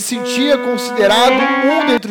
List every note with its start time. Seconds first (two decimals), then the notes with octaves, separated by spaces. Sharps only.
0.13 B3
1.27 C4
1.39 C#4
1.69 D#4
1.80 D4